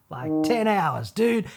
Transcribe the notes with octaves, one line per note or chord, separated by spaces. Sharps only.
D#3